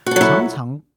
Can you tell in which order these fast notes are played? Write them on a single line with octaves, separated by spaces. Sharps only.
F#4 A4 F#3 E4